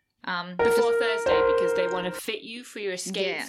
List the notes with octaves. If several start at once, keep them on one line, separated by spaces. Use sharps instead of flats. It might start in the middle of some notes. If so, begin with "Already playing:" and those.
A#4
C5
A#4